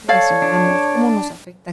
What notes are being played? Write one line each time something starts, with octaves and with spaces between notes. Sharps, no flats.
A4 C#5 D5 F5
D4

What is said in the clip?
reaccionamos, cómo nos afecta